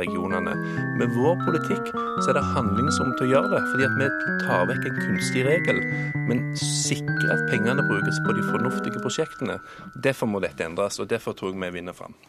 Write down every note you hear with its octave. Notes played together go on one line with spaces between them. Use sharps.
G#3 C#6
G#3 G6
E3 G#6
C3 A6
C3
C3
E6
A#3 F6
A#3
A#3 D6
D#6
F#3 E6
F#2
F#2
E6
B3 F6
D#4
B3 E6
F6
B3 F#6
F#6
A2 G6
D#4 G#6
G6
F#3 G#6
C3 G6
C3 A6
F#3 A#6
C7
C3
C7
D#3
B6
B3 B6
D3
D3
D3
D3
D3
D#3 G6
F#6
G6
A#3
G3
F6
D#3 F#6
D#3 F6
G3 E6
F6
B3 E6
G#3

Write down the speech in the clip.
regionene. Med vår politikk så er det handlingsrom til å gjøre det, fordi at vi tar vekk en kunstig regel men sikre at pengene brukes på de fornuftige prosjektene. Derfor må dette endres, og derfor tror jeg vi vinner fram.